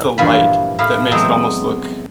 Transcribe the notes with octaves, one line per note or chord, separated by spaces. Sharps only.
G2 A#2 E3 F3 G#5 B5
A2 E4 B4 F5 B5
E3 F#3 G#3 A3 B3 C4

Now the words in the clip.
the light that makes it almost look